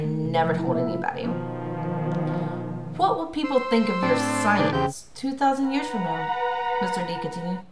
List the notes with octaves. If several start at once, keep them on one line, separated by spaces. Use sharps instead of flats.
A3
C3
F3
E4
E5
F4
B2 D#3 F3
C5 C6 E6
A2 C4 D4 A5
D#3 G#4 D5 G6
E2 C#3 C4 G4 G5 G6
B4 F#5 A#5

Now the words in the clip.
never told anybody. What will people think of your science 2,000 years from now? Mr. D continued.